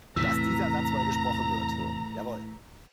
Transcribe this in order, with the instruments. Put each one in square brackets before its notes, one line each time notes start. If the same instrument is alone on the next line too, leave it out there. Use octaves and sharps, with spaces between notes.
[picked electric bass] E2 C3 [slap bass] A2 E3 [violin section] A#5 [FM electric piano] E6 B6